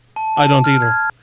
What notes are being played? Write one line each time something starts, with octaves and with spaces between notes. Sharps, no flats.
A5
A5
F6
G#6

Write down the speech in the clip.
I don't either.